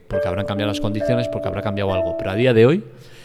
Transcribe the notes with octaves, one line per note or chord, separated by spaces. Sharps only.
A4 D5
D4
D5 E5
G4
E4 E5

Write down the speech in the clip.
Porque habrán cambiado las condiciones, porque habrá cambiado algo. Pero a día de hoy,